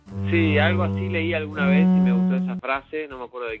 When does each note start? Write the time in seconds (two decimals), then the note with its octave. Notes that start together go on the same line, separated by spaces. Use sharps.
0.11 G2
1.56 F#3